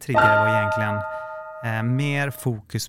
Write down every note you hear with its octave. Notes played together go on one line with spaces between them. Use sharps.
D#5 A5 F6